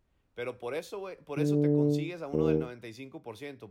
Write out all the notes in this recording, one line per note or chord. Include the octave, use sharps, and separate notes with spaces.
D3
D#2